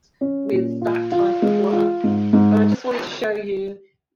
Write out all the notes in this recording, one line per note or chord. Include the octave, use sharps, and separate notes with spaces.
C#4
A#2
F4
F4
G#3
F4
G#2
G#2